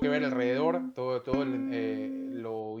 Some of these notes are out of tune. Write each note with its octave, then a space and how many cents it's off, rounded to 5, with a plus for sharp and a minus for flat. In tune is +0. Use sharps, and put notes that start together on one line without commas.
C4 -20
C4 +40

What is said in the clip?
que ver alrededor, todo, todo eh, lo